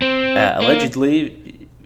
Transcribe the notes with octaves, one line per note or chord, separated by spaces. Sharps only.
C4
A#3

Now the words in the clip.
uh, allegedly